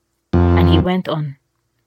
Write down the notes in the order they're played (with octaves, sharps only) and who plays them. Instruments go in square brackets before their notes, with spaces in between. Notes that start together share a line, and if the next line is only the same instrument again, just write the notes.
[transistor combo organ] F2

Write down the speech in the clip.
And he went on.